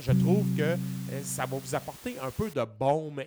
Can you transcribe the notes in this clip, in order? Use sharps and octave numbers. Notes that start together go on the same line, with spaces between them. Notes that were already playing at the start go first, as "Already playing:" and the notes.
C3 F#3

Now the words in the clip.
Je trouve que euh, ça va vous apporter un peu de baume.